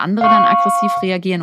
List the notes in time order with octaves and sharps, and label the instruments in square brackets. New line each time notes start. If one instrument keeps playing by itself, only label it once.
[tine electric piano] F5 C#6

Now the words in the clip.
andere dann aggressiv reagieren